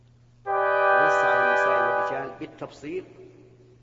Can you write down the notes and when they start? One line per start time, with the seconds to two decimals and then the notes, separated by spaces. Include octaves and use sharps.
0.48 G4 B4 D5 D#5 G5 G#5